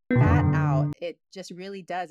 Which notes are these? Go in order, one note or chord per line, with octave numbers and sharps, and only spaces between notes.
B3
B2
D3
F#2
D3